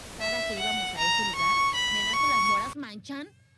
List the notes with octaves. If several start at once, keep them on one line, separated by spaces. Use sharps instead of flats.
E5
F#5
A#5
C#6
B5
C#6